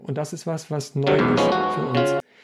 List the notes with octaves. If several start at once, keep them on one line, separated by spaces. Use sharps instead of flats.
G2 C3 F#3
B1 E2 G#2
F3 G#3 B3 C#4
F#4
C#3 F4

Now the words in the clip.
Und das ist was, was neu ist für uns.